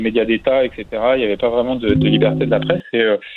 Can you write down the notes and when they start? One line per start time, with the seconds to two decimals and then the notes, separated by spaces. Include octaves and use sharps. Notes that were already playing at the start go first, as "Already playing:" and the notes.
1.89 C4
1.95 D#3
2.02 F#4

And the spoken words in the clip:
médias d'État, etc. Il n'y avait pas vraiment de, liberté de la presse et, euh,